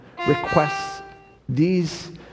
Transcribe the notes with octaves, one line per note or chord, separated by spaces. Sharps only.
F4
G4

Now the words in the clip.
requests these